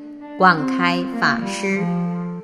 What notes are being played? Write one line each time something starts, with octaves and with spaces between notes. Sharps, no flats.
D4
C4
A#3
G3
F3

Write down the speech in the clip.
广开法师。